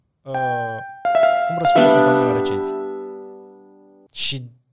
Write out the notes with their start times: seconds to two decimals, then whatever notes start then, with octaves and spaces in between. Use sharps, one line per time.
0.34 G5
1.05 F5
1.15 E5
1.23 F5
1.65 F5
1.75 G3 B3 D4 G4 E5